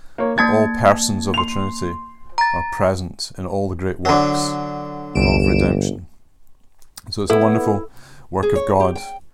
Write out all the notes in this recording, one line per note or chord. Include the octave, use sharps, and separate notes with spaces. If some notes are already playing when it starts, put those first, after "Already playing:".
A#3 C#5
A#3 A5 G#6 A6
C6 F7
A#5 A6
D3 F#3
G1 C2 D7 E7
B3 E4 A4
G#4
C#5
G4
G5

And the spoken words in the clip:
that all persons of the Trinity are present in all the great works of redemption. So it's a wonderful work of God,